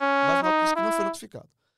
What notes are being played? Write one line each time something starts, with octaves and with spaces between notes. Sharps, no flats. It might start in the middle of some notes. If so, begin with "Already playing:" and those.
Already playing: C#4
D#4
E4